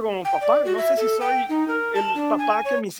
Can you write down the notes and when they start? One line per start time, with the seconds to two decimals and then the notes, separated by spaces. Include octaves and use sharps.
0.25 G5
0.41 D5
0.65 F#4
0.78 E5
0.97 A4
1.21 G5
1.49 D#4
1.68 A#4
1.95 A5
2.15 D4
2.38 G#5
2.65 C#5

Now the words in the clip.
como papá. No sé si soy el papá que mis